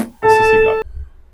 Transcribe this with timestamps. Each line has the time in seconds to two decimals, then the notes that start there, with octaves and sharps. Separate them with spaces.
0.23 A4 A5